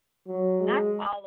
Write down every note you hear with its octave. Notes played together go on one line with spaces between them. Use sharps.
F#3
G#3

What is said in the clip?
Not all